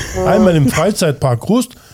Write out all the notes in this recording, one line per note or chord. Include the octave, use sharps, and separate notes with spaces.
F#3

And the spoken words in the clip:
einmal im Freizeitpark Rust,